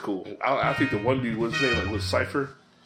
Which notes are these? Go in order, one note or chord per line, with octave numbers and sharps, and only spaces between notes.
D#3 D#4 A#4 D#5
A#2
G#2
A#2
B2
C#3
D#3
D#3 F#4 A#4 D#5 F#5
E2
F#2
F#2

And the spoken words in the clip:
cool. I, I think the one dude was his name like was Seifer.